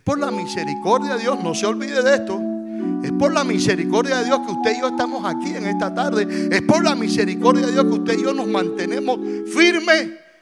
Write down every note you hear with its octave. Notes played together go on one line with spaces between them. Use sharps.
G#3 C#4 F#4 B4
A5
G#5
G#5
G#3 C#4 F#4 A5
A5
G#5
F#5
A3 E4 E5
D5
A3 E4 E5
F#3 B3 D4 F#4
F#3 B3 D4 F#4
B3 E4 F#5
G#5
G#5
F#5
B3 E4 G#5
A5
G#5
A5
F#3 A3 D4 F#4
G#5
E5
F#3 A3 D4 F#4 D5
F#3 A3 D4 F#4
F#3 A3 D4 F#4 B4
A4
F#4
G#3 C#4 E4 G#4
A4
A4
A4
G#3 C#4 E4 G#4
G#4
F#4
G#4
A3 E4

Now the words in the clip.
por la misericordia de Dios, no se olvide de esto. Es por la misericordia de Dios que usted y yo estamos aquí en esta tarde. Es por la misericordia de Dios que usted y yo nos mantenemos firmes